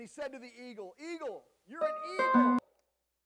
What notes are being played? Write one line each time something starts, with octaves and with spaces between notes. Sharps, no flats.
D#5
C5
B3